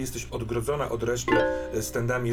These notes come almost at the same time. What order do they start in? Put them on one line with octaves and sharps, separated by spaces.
F#4 D#4 C5 D5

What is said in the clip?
jesteś odgrodzona od reszty stendami